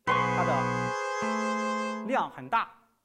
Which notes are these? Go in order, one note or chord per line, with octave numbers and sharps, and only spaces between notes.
B1 B3 G#4 B4 C5 G#5 C6 C#6
A3